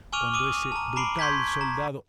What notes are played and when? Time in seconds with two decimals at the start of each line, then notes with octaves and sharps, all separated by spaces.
0.12 G#5 C#6 D6 F6 D#7 F7
0.34 D6 D#6 D#7 F#7
0.72 A5 A#5
0.96 A#5 B5 D6 C7 D7 F#7
1.19 C6 C#6 G6 G#6 B6
1.61 A#5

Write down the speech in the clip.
cuando ese brutal soldado...